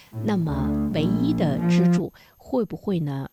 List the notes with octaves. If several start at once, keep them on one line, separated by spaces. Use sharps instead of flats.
A2
D2
A#1
F3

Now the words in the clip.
那么唯一的支柱会不会呢？